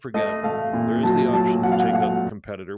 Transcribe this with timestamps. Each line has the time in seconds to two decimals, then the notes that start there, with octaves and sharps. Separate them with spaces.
0.14 A3 D#5
0.43 A3 F5
0.73 A#2
1.03 F#3 A5
1.33 F#3 A5
1.63 F#3 F#5
1.72 F5
1.80 F#5
1.93 A3 F#5